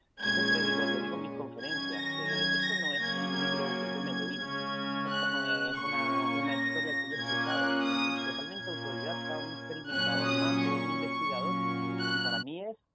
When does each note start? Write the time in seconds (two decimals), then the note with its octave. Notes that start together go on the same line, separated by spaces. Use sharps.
0.22 A#2 G#3 C#4 G#6
1.60 D#3 F#3 C#4 G#6
1.96 A#6
2.31 G#6
2.64 A#6
2.99 C#3 F#3 A#3 C#4 G#6
3.34 G#6
3.68 G#6
4.37 C#3 G#3 C#4
5.08 F#6
5.76 A#2 A#3 C#4 C#6
6.46 A#6
7.15 A#2 A#3 C#4 G#6
7.50 F#6
7.84 D#6
8.19 G#6
8.53 A#2 A#3 C#4 G#6
9.92 A#2 F#3 C#4 F#6
10.26 D#6
10.61 C#6
11.30 A#2 F#3 C#4
12.00 F#6